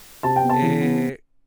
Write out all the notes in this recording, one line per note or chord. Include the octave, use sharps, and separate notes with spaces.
C3 A5
G5
B3
A5
E3
B3